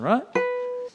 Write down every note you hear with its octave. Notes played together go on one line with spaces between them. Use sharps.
B4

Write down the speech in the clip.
right?